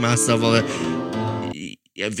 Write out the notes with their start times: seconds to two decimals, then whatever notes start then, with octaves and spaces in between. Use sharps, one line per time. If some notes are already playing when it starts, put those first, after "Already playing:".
Already playing: D3
0.13 A2
0.27 F2
0.42 F#2
0.48 D3
0.56 F2 C#3
0.70 C3
0.77 E2
0.84 C3
0.99 F2
1.13 A2
1.27 G#2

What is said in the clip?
myself all that if